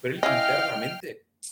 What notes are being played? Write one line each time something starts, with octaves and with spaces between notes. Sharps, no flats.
E3 C#4 D#5 F5 G5 F6